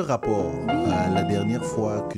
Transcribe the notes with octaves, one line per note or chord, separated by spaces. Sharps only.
E3 G#4
C3
E1
B2 F5
E2
G#5
E2
A1 F5
F3
A1
D2 B4
G#4
F3
F4
D4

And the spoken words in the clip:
rapport. Oui. Euh, la dernière fois que